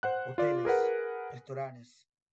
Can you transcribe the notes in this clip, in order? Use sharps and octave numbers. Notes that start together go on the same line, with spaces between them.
C5 F#5 F#6
F4 D5
G#4 A#4 B4 F#5